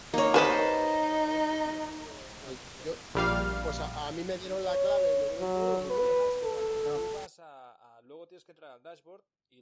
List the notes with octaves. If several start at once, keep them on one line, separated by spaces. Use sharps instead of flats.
A#3 D#4 C#5
G4 B4 C5 D#5 A5 B5
A#1 G3 F5
C#5
F#3
B4
A4